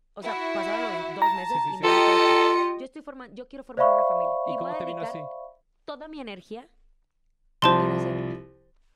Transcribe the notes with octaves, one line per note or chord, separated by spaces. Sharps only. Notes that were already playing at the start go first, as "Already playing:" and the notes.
E4 F#4 E5
A5 A#5
F4 G4 A4 D#5 C#7
C5 D5 E5 F5 B5 C#6
C2 F3 C5 A5 C6